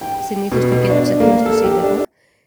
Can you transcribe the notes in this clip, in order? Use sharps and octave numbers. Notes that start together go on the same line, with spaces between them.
G5
B2
B2
D4
A#3
A4
G4
D4